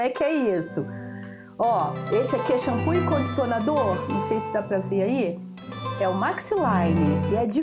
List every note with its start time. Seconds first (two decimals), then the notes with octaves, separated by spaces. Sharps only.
0.15 C5
0.65 A2 G3 B3
1.63 C3 E3 G3 C4 D5
1.79 D5
1.95 E5
2.07 E5
2.12 D5
2.29 C5
2.38 A4
2.45 B4
2.62 G2 E3 B3 G4
2.78 G4
2.95 E5
3.11 D5
3.60 G2 D3 A3 D5
3.76 C5
3.93 B4
4.10 A4
4.59 C3 F#3 B3
5.57 A2 G3 C4 E5
5.72 D5
5.85 C5
5.99 D5
6.57 F#2 D3 F#3 B3 C5
6.75 F#4
6.85 G4
6.96 A4
7.06 B4
7.23 B4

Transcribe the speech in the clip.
é que é isso? Ó, esse aqui é shampoo e condicionador, não sei se dá para ver aí. É o Maxiline e é de